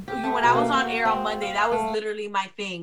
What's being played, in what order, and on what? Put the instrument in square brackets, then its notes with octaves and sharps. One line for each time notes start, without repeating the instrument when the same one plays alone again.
[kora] G4
A3
B2
A#3
F#4
C4
F5
A3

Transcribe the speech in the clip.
you when I was on air on Monday, that was literally my thing.